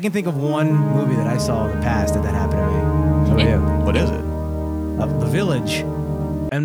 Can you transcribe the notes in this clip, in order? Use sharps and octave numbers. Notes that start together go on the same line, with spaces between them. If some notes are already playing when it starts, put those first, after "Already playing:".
D3
D#4
G#3
D#4
G#3
D#2
D#4
D#2
D3
D#2
G#3
D#2
D#2
D3
D#2
D#4
G3
D#2
D#2
D#2
D3
D3
G3
D#2
D3
G3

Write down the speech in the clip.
can think of one movie that I saw in the past that that happened to me. How about you? What is it? Uh, the Village. M